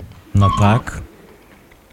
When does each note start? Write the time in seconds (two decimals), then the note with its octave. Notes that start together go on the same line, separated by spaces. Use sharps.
0.40 A#3 C#6
0.49 A3 C6
0.57 G#3
0.62 A#5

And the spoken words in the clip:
na tak,